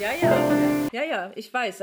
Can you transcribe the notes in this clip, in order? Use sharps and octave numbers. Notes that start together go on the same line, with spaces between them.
C3 F3 A3 E4 E5
C5
D4 D5
D4 D5